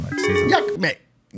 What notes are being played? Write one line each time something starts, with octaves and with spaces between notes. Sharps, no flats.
D4
F#4
G#4
A4
G#4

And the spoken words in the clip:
c'est ça. Mais